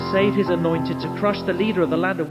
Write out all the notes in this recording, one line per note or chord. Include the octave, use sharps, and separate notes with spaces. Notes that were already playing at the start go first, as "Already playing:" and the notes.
Already playing: F1 C6
C3
F2
C3
F1
F1
F3
C3